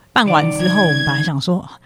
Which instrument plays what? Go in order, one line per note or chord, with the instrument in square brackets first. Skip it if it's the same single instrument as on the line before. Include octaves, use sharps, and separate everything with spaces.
[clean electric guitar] C2 D#3 D5
[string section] G#6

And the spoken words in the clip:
办完之后，我们本来想说